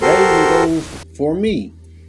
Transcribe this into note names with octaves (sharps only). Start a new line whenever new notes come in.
F#4 G4 A4 A#4 C5 C6